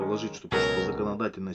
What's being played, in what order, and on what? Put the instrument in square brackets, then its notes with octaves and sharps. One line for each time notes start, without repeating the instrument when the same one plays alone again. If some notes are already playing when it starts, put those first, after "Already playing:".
Already playing: [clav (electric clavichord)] D#3 G#3 C#4 G#4
[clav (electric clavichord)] C#2 B2 F#3 C#4 G#4 [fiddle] A#4